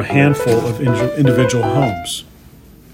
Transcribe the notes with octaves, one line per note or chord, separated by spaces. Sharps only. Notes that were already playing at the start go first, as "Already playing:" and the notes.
G2 E3 G3 F5
B4
A4
B4
G2 E3 G3
B2 B3 E4 B4
D5
B2 B3 E4 B4
C5
B4
B2 B3 E4 G5
E5
F5